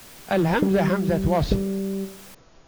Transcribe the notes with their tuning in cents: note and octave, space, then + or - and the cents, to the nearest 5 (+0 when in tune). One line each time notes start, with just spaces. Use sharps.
G3 -30
G3 -10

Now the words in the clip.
الهمزة همزة وصل